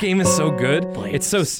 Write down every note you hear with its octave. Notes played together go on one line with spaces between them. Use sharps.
F#3 C5 C#5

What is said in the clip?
game is so good. It's so